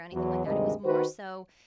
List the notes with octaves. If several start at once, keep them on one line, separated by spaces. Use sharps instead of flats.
E2 F#3
D2 G2 C3 D#3 G#3 D#5
D#3 F#4 B4 C5